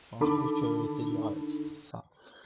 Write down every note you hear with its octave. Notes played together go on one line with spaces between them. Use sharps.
D3 D#3 A4 A5 B5 D6